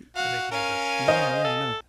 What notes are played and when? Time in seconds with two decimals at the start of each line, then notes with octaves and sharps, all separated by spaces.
0.15 F#4 F5
0.51 C#4 A#4 F5 G#5
1.08 C5 D#5
1.44 A4